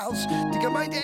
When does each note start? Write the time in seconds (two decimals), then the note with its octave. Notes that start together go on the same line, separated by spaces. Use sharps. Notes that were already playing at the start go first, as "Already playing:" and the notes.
0.10 G#1 G#5
0.30 D#3
0.50 D#4 A#5
0.71 D#4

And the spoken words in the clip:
als, die Gemeinde